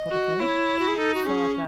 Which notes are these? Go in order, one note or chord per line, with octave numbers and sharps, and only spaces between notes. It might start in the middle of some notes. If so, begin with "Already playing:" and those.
Already playing: D#5
F#4
E4 C#5
F#4
G#4
D#4 A4
F#4
C#4 G#4